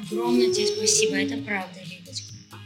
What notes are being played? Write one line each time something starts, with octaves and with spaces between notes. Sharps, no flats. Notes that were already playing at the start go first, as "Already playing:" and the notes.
F4
F#4
G#4
A4
A4
C#4